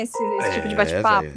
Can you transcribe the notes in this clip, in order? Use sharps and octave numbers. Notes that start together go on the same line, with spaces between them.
A#4 C5 A#5 B5
G5 F#6